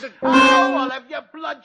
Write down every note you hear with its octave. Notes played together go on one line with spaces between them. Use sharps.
C4
C#4 C5